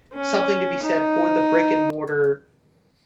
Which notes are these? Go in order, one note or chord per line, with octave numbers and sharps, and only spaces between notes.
C#4
D#4